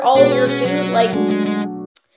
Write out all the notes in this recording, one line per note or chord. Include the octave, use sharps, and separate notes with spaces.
B2 G#3 B3 D4 F#4
C#4
C#4
F#3
F#3 G#3 A3 D4 F#4
G#3
G#3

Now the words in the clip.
all of your food, like